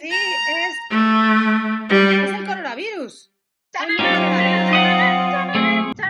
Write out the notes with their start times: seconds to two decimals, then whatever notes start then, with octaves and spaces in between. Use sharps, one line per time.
0.11 A#5
0.90 A3
1.89 G3
3.99 F#3 C4 C#4 D#4 F4 G4
4.41 D#4
4.73 D#5 F#5
5.55 A3 C4 G#4